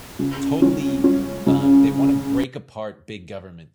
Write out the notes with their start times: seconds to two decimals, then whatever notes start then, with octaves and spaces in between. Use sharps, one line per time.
0.19 C#3
0.62 C#4
1.04 C#4
1.47 C#3